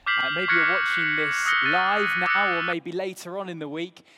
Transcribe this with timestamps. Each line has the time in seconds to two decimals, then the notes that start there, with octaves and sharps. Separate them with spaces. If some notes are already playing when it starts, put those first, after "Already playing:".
0.06 D6 F6 G6 B6 C7 F#7
0.48 C#6 F6 F#6 G#6 A#6 C#7
1.46 D#6 E6 F#6 A#6 C#7 G7
1.65 F6 F#6 A6 D#7
2.26 D6 E6 F#6 A#6 C#7